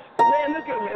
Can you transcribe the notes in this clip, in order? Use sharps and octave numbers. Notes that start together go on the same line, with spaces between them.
A#5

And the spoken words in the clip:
but man, look at me.